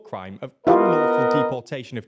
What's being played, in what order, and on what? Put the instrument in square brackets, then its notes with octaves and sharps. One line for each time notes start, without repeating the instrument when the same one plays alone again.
[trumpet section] B3 A#4 D#5 [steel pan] E4 F4 G4